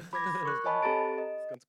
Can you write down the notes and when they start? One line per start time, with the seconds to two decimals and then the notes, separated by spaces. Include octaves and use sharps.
0.13 B5 D6 G#6 A#6
0.43 A#4 C#6 F#6
0.65 C#5 D#5 G#5 A5 B5
0.82 C4 G4 A4 A#5 A6 D7
1.18 D#5